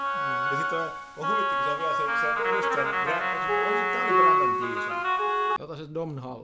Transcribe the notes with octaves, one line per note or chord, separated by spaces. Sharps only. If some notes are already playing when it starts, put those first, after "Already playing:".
Already playing: C#4
F#5
C#4
C#4
A#3
G#3 A#4
F#3
G#3
C#4
C4
A#3
G#3
F#3
F3
F#3
F#3
G#4
F#4
G#3
G#3
F4
F#4
F#4 G#4